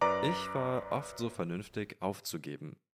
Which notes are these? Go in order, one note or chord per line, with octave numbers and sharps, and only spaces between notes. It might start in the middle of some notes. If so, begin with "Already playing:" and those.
F#2 B4 D5 A#5 D6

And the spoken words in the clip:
Ich war oft so vernünftig aufzugeben,